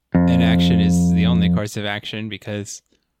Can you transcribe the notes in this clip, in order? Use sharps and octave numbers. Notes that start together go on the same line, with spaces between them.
F2